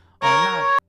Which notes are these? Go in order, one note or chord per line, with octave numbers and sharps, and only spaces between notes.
A#4 C#5
C#5